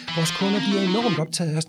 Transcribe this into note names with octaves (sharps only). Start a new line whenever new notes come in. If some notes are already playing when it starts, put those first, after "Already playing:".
Already playing: B3
E3
F3
F#3 C#4
A#3 C4 D4
A3 D4 E4
F#3 D#4 F4
F3 E4 F#4